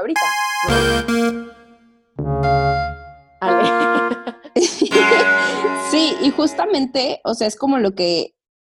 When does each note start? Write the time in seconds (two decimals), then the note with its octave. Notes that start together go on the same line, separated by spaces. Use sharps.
0.16 G#5 C6
0.68 C#2 A#3 G6
1.09 A#3
2.19 D2 C#3
2.43 F5
3.46 A#3 F4
4.91 F#2 G#3